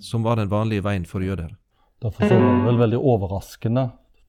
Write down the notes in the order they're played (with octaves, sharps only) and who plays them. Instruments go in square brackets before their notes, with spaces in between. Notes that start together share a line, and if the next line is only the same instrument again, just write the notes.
[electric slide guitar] G#3
F#3
B2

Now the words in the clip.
Som var den vanlige veien for jøder. Derfor så var det vel veldig overraskende